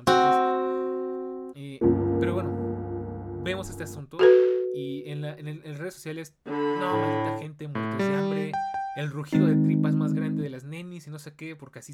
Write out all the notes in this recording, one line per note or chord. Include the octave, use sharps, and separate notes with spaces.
C4 F#4
G1 C#2 F3 A#3
F#4 A4 B4
D3 B5
A2
A2
G3
G5
G5
D#3 G#3 C4 D#4